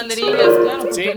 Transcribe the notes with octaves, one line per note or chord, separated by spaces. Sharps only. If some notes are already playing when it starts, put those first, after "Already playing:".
G#4
C#5
A#4
D5
F4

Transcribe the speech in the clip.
banderillas, claro, porque Sí.